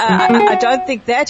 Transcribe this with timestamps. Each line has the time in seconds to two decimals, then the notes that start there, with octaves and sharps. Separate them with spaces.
0.09 F#3
0.19 F#4
0.29 A#3
0.40 G#4
0.50 F#4